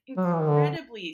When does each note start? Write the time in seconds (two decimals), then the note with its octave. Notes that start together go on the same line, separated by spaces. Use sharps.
0.17 F#3
0.25 F3
0.33 E3
0.41 D#3
0.49 D3